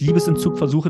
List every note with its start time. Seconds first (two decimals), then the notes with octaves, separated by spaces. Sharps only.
0.08 D3 G#4
0.34 F#3 B3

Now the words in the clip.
Liebesentzug versuche,